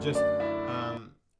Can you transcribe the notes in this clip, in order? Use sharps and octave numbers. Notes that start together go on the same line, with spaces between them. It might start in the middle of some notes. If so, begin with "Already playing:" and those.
Already playing: F#2 D3 A3
D4 D5
E4 E5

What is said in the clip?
Just um,